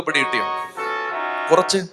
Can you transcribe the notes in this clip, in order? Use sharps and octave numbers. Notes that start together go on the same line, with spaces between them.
F#4 A#4 C#5 D#5 C#6
B3 C#4 F4 F#4 A4
C#4 D#4 F4 F#4 E5 F#5